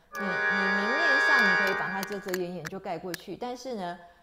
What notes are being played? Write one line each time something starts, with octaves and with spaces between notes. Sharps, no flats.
G#3 G4 A#4 C#5 F#5 D6